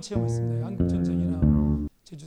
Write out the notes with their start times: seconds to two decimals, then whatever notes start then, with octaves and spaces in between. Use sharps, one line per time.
0.16 A#2
0.80 F2
1.42 D2